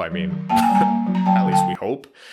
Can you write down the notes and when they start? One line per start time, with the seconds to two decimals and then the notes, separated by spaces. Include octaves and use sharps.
0.11 F#3
0.30 D#3
0.49 A#3 G5 A5
0.62 G#5 A#5
0.69 G3
0.75 G#5 A#5
0.88 A#3
1.07 F#3
1.15 A#5
1.26 F#3 G5 A5
1.46 D3
1.52 G5 A5